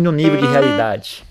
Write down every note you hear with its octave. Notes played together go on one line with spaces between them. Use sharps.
G3
B3
D4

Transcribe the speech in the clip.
no nível de realidade,